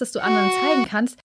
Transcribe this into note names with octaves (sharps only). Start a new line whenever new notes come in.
F#4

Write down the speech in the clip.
das du anderen zeigen kannst.